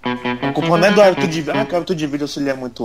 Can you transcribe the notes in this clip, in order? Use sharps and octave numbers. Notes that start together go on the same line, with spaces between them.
B2
B2
C#3
E3
G#3
G#3
F#3
C#3
C#3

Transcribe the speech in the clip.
A culpa não é do árbitro de ah, que o árbitro de vídeo auxilia muito